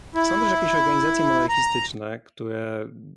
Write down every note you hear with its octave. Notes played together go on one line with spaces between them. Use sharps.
E4
A#5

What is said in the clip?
Są też jakieś organizacje monarchistyczne, które